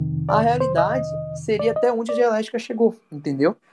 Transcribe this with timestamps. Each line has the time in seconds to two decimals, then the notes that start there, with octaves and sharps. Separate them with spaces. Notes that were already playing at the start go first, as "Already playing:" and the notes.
Already playing: F2 C3 D#3
0.29 D5
0.60 C5
0.78 D#5
1.59 D5
1.76 D#5
2.09 D5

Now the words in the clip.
A realidade seria até onde a dialética chegou, entendeu?